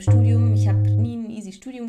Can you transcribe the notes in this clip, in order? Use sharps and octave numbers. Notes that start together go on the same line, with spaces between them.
G#2